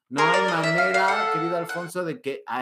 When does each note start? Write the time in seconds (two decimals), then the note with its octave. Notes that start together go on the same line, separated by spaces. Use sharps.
0.18 G#4 A#4
0.34 D5
0.48 D#5
0.63 E5
0.78 F5
0.94 F5
1.08 A4 F#5
1.69 F#5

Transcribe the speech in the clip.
No hay manera, querido Alfonso, de que